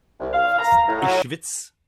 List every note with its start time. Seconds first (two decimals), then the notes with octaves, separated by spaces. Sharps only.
0.20 C2
0.33 F5
0.59 A#5
0.88 A2
1.02 F#3